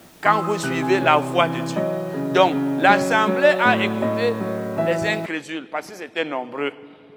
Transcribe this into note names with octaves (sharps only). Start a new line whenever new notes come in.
E3 C6
E6
D#6
C3 F#6
G#5
C3 C#5
E3
F#3 D#5
C#3
C#3
F#3
F#3
A2
A2 D#5
F#3
E3 E5